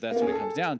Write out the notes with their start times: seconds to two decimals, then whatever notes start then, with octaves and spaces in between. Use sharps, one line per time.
0.11 A#3
0.16 B3
0.22 C#4
0.27 G#4
0.32 A4